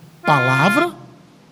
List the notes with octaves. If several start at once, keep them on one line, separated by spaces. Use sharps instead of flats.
F4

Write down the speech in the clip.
palavra,